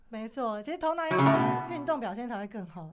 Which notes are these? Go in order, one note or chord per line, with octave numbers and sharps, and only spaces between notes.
F#3
C#3
A2
B2